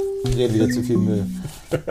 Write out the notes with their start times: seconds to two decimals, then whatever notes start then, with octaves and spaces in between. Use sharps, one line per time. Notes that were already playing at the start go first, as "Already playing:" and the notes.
Already playing: G4
0.25 B2
0.60 B3
0.95 F#3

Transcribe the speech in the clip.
Ich rede wieder zu viel Müll.